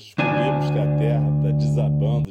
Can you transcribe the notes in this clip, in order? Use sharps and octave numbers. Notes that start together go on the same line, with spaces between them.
D2 D4 G#5